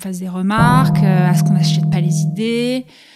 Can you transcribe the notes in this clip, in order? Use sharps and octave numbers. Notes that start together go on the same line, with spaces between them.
D#3 F3 G3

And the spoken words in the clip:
fasse des remarques euh, à ce qu'on n'achète pas les idées